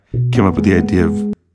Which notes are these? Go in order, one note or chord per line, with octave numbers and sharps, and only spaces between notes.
B2
B3
G#3
B3
G#3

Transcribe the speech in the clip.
came up with the idea of